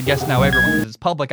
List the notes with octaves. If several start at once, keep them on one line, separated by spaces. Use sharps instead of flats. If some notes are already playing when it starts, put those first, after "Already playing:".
F2 G4 G#4
C3 F#5
B1
B1 G#6
D#3 G#3 A#3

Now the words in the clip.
guess now everyone because it's public.